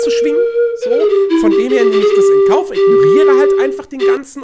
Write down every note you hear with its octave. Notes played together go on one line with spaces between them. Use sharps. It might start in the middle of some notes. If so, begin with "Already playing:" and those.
Already playing: A#4
B4
A#4
G#4
G4
E4
G4
G#4
G4
G4
G#4
G4
G4
G4